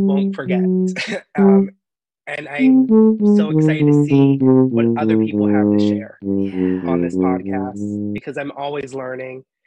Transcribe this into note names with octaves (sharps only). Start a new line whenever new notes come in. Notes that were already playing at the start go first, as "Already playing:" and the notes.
Already playing: G3
F#3
G3
C4
A3
G#3
D#3
D3
C#3
C3
A#2
A2
G#2
G2
F#2
F2
F#2
G2
G#2